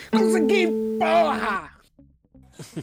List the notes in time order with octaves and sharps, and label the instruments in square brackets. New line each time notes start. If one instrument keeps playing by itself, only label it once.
[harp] A3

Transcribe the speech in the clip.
Consegui, porra!